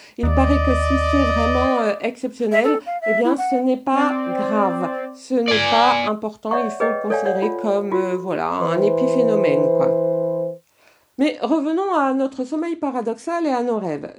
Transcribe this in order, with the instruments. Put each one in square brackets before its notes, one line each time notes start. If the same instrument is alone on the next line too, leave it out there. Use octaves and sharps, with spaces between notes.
[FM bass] D#2 [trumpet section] D5 D#5
[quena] E5
A4
F5
E5
E4
F#5
[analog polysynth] C4 D5
[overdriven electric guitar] D5 G#5
[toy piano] C#5 D5 E5 F#5 C#6
G#4 B4 C#5 D#5 G5
A4 C#5 D5 F5 G5 G#5
C#5 D5 F#5
F4
F4 F#4
[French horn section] E3 B4 C5